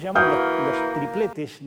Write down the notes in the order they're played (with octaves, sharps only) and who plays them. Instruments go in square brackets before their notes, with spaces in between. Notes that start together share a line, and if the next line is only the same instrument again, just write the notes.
[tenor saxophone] E3 [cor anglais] A#3 [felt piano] F#4 G6 [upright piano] F5 D#6 F6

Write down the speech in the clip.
se llaman los, tripletes